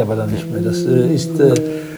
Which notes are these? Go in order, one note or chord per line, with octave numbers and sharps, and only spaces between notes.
E3
F3
E3
D#3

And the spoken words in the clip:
aber dann nicht mehr. Das äh, ist äh,